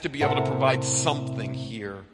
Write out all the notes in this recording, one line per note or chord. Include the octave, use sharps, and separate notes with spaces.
A2 C3 E4 A4 A#4 F#5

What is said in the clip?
to be able to provide something here